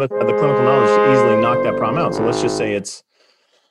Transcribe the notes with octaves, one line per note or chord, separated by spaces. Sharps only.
G#3 C5
G1
G#1